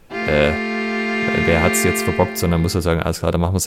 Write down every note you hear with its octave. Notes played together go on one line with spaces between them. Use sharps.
A3 F4 G4